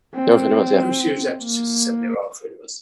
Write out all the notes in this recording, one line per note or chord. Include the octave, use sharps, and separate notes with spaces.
C4
A#3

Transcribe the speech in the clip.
They were afraid of us, yeah. First years after 67, they were all afraid of us.